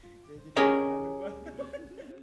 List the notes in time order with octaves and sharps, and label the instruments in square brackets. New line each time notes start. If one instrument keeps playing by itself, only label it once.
[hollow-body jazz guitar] C#4 G4 G#4 A#4 C#5 D#5